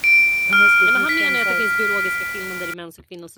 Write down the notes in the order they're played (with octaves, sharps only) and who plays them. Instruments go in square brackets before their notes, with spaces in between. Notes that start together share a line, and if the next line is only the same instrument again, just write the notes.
[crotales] D7
F6
B6